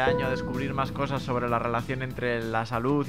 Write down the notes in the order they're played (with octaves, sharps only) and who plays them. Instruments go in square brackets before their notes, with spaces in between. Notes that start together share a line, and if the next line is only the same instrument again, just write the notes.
[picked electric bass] A#1 E2 G#2 [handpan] B4